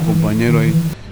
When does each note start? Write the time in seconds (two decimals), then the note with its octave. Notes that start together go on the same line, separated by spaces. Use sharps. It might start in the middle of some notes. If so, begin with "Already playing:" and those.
Already playing: E3
0.48 D#3
0.68 E3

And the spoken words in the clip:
un compañero ahí.